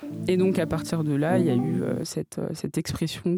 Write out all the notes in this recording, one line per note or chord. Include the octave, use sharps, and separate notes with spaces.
D4
A2 E3 A3 E4
D4
D4
B2 G3 B3 E4
F#4
G4